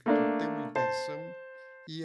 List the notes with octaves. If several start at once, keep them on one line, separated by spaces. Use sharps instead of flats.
A3 A#3 D4
C5 A5